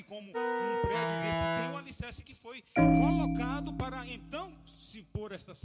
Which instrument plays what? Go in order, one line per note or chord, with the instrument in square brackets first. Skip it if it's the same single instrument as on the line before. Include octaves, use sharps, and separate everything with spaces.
[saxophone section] B3 [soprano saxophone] A#4
[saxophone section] E3
[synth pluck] G#1 E3 C#4 D#4 F5 D7